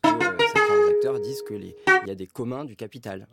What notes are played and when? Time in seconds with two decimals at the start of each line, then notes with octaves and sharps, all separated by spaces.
0.04 D#4
0.20 F4
0.39 A#4
0.55 G#4
1.87 F#4